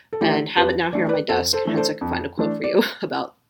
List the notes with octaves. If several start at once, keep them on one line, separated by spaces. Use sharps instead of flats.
A4
E3 A3 D4 E4 G4
F2 G4 B4
E3 A3 D4 D5
B4 D5
F2 A4 C5
A4 C5
E3 A3 D4
A4 C5
F2
E3 A3 D4
D5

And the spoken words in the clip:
and have it now here on my desk. Hence, I could find a quote for you about